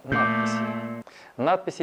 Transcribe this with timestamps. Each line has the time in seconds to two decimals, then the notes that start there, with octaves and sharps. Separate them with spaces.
0.12 A#2 A3 D6 G6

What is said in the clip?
надписи. Надписи